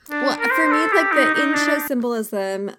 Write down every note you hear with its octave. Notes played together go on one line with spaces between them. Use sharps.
D4
A#4
C5
A4
G4
D#4
D#4
D4
D4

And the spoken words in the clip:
Well, for me, like the in-show symbolism